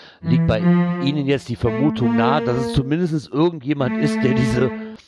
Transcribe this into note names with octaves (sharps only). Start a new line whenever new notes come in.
E3
F3
A3
A#3
A3